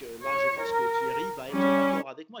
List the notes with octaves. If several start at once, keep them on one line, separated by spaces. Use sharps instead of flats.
C#5
A#4
G3 C#4